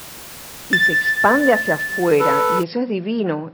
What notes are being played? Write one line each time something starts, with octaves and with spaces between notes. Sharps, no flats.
A6
A4 B4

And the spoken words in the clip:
y se expande hacia afuera, y eso es divino.